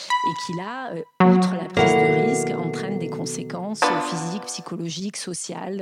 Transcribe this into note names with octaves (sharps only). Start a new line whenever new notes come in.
B5
F#3
B2 D#3 F#3 A#3 E4 A4 C#5 F#5
B3 D4 F4